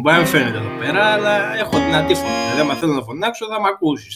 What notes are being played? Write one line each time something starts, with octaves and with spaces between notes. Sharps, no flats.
F#3 G3 C4
C3 D#3 F3
E2 C#4
A#3 F4 G#6